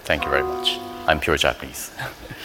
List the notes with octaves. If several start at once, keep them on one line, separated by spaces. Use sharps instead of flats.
B3 F4 F#4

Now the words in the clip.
Thank you very much. I'm pure Japanese.